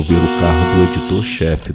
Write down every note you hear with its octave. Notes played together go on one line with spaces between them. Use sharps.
A#3 B3 F#4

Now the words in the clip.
ver o carro do editor-chefe